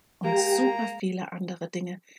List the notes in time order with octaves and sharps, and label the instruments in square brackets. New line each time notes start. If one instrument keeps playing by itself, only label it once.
[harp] G#3 [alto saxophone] A#3 [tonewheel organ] G4 [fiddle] A#5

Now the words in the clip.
und super viele andere Dinge